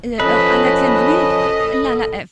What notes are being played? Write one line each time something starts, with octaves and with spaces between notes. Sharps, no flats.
F3 C#4 A4 B4 D#5 A5